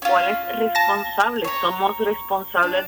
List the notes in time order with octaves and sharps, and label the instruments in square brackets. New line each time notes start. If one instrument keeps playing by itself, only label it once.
[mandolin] C#4 F4
[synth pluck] A5 A#6
[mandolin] C#5 A#5
D4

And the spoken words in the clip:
cual es responsable, somos responsables